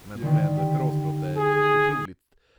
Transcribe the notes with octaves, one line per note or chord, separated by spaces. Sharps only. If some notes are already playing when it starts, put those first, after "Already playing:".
D3 D#3
G4
G#4